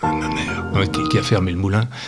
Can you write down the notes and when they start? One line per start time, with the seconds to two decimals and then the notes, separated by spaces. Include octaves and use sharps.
0.03 D#2 A5
0.26 F1
0.48 F1 F6
0.72 D#2
0.94 D#3 D#6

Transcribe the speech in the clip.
ma mère hein, qui, a fermé le moulin.